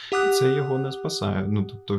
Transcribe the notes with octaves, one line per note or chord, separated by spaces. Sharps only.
G4 F#5 D6 D#6 F#6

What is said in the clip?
і це його не спасає. Ну тобто